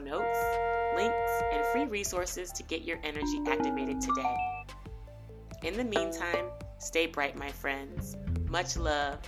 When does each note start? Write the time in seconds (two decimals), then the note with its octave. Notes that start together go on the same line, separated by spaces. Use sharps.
0.17 A#4 F5
3.22 D4
3.47 A#4
3.60 C4
4.09 D6
4.25 F#5
4.39 E7
5.96 E3
6.34 D5
7.97 C#3 G3
8.27 E2
8.47 C3
8.76 A#1 A2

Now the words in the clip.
notes, links, and free resources to get your energy activated today. In the meantime, stay bright, my friends. Much love